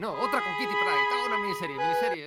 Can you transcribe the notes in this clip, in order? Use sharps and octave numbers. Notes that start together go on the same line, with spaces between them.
G#4 B5
B4 G#5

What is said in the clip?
No, otra con Kitty Pryde. Te hago una miniserie, miniserie.